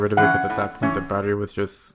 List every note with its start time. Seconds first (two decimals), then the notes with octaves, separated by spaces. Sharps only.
0.17 E3 C#4 F#5
0.50 A2
0.82 E3 C#4